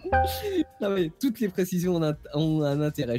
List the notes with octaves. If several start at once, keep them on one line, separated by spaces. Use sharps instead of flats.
E2 C5 G5 D#6 F#6 G6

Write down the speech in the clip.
non, mais toutes les précisions ont un, ont un intérêt.